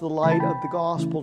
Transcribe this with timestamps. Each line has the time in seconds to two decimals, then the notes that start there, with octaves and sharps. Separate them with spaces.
0.23 C#3 E3 A3 C#4 E4 B5
0.32 A5
0.40 G5 B5
0.96 C#3 E3 A3 C#4 E4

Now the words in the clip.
the light of the gospel